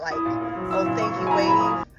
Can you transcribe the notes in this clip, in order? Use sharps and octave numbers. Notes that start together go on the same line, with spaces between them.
E4 D#6
A#2
A#3
F#3
E4 E6
A#2
A#3 C#6
F#3
G#5
E4 A#5
A#2 B5
A#3 D#6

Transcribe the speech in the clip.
like, oh, thank you wave.